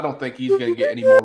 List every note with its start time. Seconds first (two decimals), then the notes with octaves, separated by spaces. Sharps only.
0.49 G4
0.67 F4
0.80 C5
0.84 D5
1.03 C5